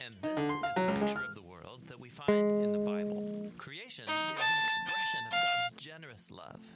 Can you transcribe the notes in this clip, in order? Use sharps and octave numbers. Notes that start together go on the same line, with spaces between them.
D#4
D3
C6
F5
F#3
C#2
G#3
F6
G#3
D#4
A5
A5
F5